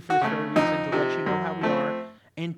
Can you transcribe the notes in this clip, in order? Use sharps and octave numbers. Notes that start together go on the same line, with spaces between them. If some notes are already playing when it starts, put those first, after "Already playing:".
F#4
C#3 A3
F2 D#4
C3 F3
F#2
F3 A3 C4